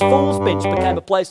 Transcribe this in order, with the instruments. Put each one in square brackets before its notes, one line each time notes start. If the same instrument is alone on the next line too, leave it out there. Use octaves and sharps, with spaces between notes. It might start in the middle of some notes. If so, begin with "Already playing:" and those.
[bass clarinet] G2 [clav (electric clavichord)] G3
[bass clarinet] G2
[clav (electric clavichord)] G3
[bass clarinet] F2 [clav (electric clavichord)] F#3